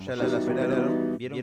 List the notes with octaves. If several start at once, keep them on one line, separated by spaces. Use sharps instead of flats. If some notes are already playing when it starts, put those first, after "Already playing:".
E3 G3 B3 D#4 F#4
E3 G3 B3 D#4 F#4
E3 G3 B3 D#4 F#4